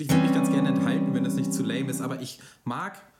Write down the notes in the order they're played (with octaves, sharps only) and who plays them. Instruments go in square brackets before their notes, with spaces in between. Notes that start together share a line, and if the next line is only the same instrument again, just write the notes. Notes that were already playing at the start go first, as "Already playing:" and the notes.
[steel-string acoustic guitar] E3 G3 C4 C#4